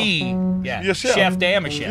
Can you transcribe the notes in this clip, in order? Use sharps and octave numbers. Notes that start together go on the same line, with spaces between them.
F#3
F#3
D3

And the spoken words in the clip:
Me, yeah. You're chef. Dameshek.